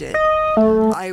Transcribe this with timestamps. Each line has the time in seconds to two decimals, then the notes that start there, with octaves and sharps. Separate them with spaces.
0.14 D#5
0.57 A3